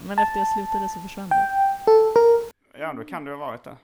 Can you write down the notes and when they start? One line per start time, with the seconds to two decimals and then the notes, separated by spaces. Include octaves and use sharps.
0.18 A5
1.31 G5
1.87 A4
2.16 A#4